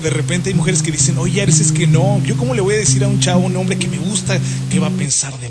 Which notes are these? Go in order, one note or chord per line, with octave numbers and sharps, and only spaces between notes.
C3
D#3
C3
D#3
C3
C3
C3
F#3
F4
C3
F#3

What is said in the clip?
De repente hay mujeres que dicen, oye, Ares, es que no, yo cómo le voy a decir a un chavo, un hombre que me gusta, qué va a pensar de